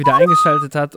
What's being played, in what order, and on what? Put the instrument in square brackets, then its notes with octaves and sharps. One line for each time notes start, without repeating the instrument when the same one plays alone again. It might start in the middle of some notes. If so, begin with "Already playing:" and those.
[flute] B5
C#6
C5
D#6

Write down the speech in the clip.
wieder eingeschaltet habt